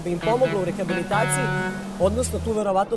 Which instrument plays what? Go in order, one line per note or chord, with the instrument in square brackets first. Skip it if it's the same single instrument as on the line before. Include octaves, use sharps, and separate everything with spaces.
[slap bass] D3 [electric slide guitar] E3
[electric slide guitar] E3
[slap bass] G3 A#3
[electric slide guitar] F#3
[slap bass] D3 [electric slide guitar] F#3
[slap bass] G3 A#3
E2